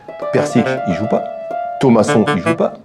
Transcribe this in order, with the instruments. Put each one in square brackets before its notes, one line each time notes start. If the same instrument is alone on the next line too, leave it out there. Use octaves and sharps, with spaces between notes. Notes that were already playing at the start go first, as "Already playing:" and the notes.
Already playing: [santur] G#5
E5
D5
[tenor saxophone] D3 [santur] E5
[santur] F5
[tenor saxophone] D3
[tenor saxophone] C3 [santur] E5
[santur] F5
E5
F5
E5
F5
[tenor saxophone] D3 [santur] D5
[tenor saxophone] D3
E3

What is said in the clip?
Persic, il joue pas. Thomasson, il joue pas.